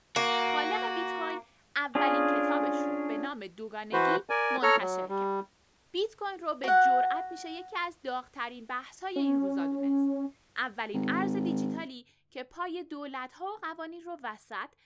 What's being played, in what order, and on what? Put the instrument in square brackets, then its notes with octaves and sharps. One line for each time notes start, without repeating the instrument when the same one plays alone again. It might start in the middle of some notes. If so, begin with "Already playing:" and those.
[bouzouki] A#3 [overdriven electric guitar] F#4
[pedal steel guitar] C#4 D4 F4 G#4
[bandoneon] E3 F#4 B4 C5
A#4 D5 G#5
A4 C#5 A#5 F6
F#3
G3
[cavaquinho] F#4 F#5
[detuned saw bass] C#4
[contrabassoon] G#1